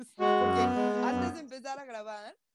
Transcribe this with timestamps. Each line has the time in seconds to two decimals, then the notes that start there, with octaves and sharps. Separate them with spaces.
0.20 G#3 F#4
0.39 F#2
0.57 B3
0.75 G#3
0.94 B3
1.12 F#2